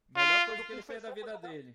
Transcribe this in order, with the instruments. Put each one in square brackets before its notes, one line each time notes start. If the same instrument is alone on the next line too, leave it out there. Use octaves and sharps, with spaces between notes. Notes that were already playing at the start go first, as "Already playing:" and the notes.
[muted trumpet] F4